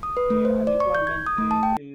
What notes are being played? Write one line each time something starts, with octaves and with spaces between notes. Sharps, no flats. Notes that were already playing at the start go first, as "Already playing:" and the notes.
D#6
B4
A3
C5
D5
C#6
G6
G#6
D#6
A3
A5
G5